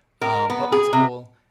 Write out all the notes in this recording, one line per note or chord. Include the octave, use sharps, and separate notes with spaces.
A#4
B3
G#4
C3